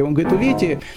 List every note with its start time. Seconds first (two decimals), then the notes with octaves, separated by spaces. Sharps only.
0.24 E2 D3 F#3 B3 E4 A4
0.47 G#2